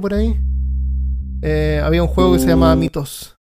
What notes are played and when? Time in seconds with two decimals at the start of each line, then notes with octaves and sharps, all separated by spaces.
0.16 C2
1.21 C2
2.19 C3
2.56 C#2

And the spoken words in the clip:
por ahí. eh, había un juego que se llamaba Mitos,